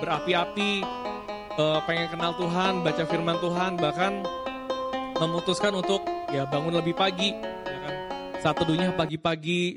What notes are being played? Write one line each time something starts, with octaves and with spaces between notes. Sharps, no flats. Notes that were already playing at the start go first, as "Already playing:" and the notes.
Already playing: G#3
D4
G#3
G4
B3
G#3
G#3
G#3
G4
G4
B3
G#3
B3
D4
G#3
C5
F4
F4
C4
C5
C4
C5
C4
C5
C5
G#4
F4
F4
F4
C4
C4
C#4
A3
F#3
F#3
F#3
C#4
F#3
C#4
F#3